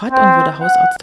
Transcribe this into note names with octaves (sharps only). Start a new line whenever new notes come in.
C4
F#5